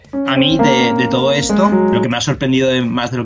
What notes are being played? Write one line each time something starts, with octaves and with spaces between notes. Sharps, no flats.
C#4
C4
A#3
G#3
F#3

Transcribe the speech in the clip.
A mí, de, de todo esto, lo que me ha sorprendido de- más de lo